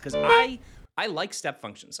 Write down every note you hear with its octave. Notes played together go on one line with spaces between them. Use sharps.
D2 D5
A#4